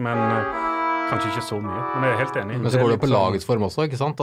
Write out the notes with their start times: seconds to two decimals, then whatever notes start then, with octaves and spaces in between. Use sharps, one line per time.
0.12 C#4 G4 G#4
0.52 A#3 E4
1.64 E4 F#4 G#4 D5